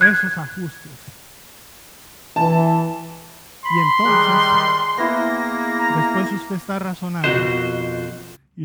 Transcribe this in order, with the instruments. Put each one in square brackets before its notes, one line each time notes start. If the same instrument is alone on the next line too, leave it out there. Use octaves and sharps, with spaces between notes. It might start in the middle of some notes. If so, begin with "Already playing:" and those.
[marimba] F#6 G#6
[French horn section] E3 [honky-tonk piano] A5
[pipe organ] B5 [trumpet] C6
[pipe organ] D#3 G3 F#6 [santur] G#3
[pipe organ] A#3 A#6 [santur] B3 E4
[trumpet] A#5
[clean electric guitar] F2 C5 [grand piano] B2 F#6 E7 [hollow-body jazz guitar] F#4 A#4 D#5